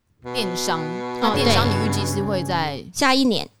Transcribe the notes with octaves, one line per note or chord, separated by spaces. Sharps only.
B2
G2 C#3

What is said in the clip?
电商？那电商你预计是会在下一年？